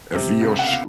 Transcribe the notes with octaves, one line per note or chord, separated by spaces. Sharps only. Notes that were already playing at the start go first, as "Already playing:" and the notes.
C3
C#2
F#5
F5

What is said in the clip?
Havia os,